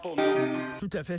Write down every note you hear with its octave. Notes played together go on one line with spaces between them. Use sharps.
F3 D#4 G4
C3
F3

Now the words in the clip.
pour nous. Tout à fait.